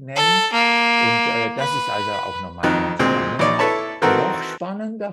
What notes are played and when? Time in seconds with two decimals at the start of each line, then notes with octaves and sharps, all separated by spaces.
0.16 A4
0.53 A#3
1.59 B4
2.63 F2 D#3 F#6
2.99 D2 A#2 G#3 C4
3.39 A#1 D#4 C#5 D5
3.59 E4 A4 B4 C#5 A5
4.02 D#3 E3 C4 F#4 A4 A#4